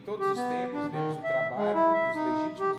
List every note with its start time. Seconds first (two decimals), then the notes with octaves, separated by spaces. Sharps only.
0.20 G4
0.36 B3
0.73 D4
0.91 D#3
1.23 E5
1.56 G#3
1.75 E4
1.93 E5
2.15 D#4
2.60 G4